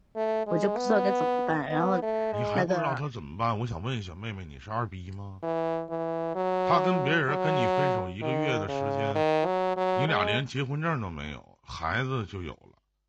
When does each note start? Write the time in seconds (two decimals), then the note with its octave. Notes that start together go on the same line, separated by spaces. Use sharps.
0.16 A3
0.47 G#3
0.77 B3
1.70 B3
2.02 A3
2.33 G#3
5.43 E3
5.90 E3
6.35 F#3
7.29 F#3
8.22 D#3
8.69 C#3
9.15 D#3
9.46 F#3
9.77 F#3
10.08 G#3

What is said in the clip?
我就不知道该怎么办，然后你还不知道他怎么办？我想问一下妹妹，你是二逼吗？他跟别人跟你分手一个月的时间。你俩连结婚证都没有，孩子就有了。